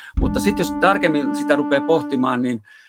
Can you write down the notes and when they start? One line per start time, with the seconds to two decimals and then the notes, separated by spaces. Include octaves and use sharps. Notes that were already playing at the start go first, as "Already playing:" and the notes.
0.17 G#3 C#4 D4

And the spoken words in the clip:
Mutta sitten jos tarkemmin sitä rupeaa pohtimaan, niin